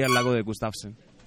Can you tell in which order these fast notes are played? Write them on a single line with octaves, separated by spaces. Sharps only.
D7 C#6 F#6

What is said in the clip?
al lago de Gustafsson.